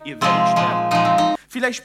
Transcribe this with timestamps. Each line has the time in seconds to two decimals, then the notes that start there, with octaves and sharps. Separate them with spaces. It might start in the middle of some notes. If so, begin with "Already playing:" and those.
Already playing: D#4
0.21 C3 F3 G#3 C4
0.56 A#2 F3 G#3
0.91 A#2 F3 G#3 D#4
1.05 C4
1.18 D#4